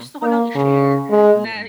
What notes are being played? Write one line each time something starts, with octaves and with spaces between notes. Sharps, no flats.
A#3
C#3
G#3